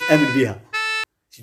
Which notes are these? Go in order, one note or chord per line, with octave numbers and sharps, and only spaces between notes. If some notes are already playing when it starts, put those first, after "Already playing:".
Already playing: B4
A4